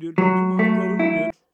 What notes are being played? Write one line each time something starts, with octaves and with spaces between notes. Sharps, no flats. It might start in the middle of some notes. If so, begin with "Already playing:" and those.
F#3
A3
E4